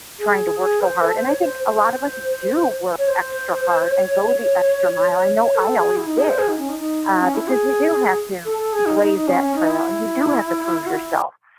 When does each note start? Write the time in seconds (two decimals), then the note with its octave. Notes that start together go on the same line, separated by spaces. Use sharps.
0.19 G#4
0.60 G#4
0.81 C5
1.02 A4
1.15 C5
1.28 C#5
1.42 C5
1.63 C5
2.99 C#5
3.08 C5
3.90 C#5
5.15 C#5
5.42 C#5
5.55 A4
5.76 G#4
5.96 E4
6.07 D#4
6.18 G#4
6.27 C5
6.38 G#4
6.49 D#4
6.59 C#4
6.69 D#4
6.79 D#4
7.21 C#4
7.35 E4
7.48 G#4
8.45 A4
8.58 A4
8.73 G#4
8.86 D#4
8.99 D#4
9.14 D#4
9.27 C#4
9.41 C#4
9.55 D#4
9.68 E4
10.86 F#4
10.92 E4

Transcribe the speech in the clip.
trying to work so hard and i think a lot of us do work extra hard and go the extra mile i know i always did uh, because you do have to blaze that trail and you do have to prove yourself.